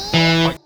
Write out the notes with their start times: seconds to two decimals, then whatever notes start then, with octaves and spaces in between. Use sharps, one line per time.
0.14 E3